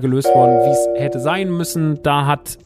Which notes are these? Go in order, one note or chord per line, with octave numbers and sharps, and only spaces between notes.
F4 A#4 C#5 D5 F#5